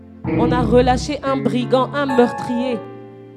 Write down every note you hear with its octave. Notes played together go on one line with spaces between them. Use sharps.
B1 F#2 C3 D#3 E3
C#3
C#5 G#5 A5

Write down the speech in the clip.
On a relâché un brigand, un meurtrier